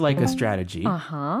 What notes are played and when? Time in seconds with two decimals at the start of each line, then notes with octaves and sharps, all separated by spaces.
0.09 C#3
0.17 F3
0.25 C4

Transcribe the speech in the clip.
like a strategy. Uh-huh.